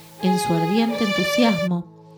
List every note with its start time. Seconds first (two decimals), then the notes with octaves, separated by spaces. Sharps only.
0.21 G#4
0.92 D5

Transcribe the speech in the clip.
en su ardiente entusiasmo,